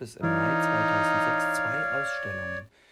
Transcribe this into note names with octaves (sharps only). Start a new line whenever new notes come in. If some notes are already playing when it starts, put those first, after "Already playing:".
E3 D#4 C#5 D5 F5